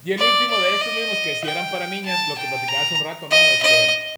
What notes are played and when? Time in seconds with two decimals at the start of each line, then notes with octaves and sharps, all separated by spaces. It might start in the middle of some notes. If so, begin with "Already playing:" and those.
0.18 D5
0.50 D5
0.81 D#5
1.44 G5
2.06 A5
2.38 G5
2.68 A#5
3.31 D#5
3.62 D#5